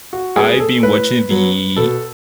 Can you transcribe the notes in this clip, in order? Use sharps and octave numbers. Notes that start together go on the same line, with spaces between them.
F#4
G#3 B3 G#4
A4
A2 B4
F#3 B3
B2 A4